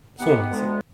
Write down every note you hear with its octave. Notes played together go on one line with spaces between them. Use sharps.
B3 D#4 G4 F#5
D2 G#3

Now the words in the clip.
そうなんですよ